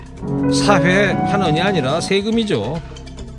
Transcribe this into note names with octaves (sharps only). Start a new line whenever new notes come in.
F#1 F#2 C#3 F#3 C#4
B4
C#5
E5
A1 G2 E3 F#5
F#5